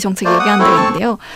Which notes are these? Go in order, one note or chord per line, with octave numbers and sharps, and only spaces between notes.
A3 A#3 C5 D5
F#5 D#6
A3 C4 E4 A4
C4 A5 C#6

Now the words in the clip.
정책 얘기하는 데가 있는데요.